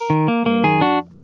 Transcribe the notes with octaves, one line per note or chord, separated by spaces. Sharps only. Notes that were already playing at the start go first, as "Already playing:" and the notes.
Already playing: A#4
D#3
A#3
A#3
D#3 G#4
D4 F#4